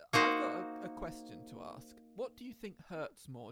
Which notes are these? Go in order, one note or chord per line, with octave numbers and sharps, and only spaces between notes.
A#3 D#4 F#4 C5